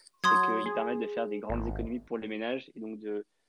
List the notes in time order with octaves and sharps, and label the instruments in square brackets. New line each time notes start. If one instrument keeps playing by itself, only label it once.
[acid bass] F#3 [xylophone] C6 D#6 G#6
[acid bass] G#4
G#1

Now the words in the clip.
c'est qu'ils permettent de faire des grandes économies pour les ménages et donc de,